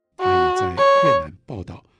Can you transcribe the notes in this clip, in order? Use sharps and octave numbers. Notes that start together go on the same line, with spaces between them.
F#4
C#5